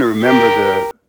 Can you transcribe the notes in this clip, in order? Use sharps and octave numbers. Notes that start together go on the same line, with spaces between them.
G4 A#4